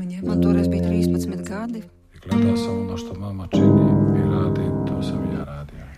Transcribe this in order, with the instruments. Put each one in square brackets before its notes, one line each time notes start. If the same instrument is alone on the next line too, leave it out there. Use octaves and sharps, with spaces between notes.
[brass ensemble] F2
[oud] A#3
[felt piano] C2 G#2 D3 E3